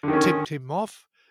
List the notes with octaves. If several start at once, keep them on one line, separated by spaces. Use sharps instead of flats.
D3 D#3 C#4